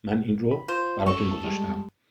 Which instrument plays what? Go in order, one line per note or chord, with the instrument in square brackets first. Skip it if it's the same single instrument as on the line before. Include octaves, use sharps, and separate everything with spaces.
[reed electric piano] B5
[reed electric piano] F4 [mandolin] C5
[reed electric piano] F#2 [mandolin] A4 C#6
[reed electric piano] G3 G#3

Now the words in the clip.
من این رو براتون گذاشتم.